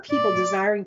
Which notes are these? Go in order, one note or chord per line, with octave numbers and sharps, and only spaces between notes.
D5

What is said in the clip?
people desiring